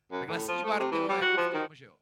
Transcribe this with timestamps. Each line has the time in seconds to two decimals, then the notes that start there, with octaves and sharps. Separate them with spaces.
0.12 F#2
0.28 A2
0.48 F3
0.64 A3
0.79 C3
0.92 E3
1.09 G3
1.22 F#4
1.37 F3
1.54 D#3